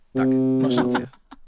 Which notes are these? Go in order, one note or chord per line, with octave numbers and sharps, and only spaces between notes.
C3
B2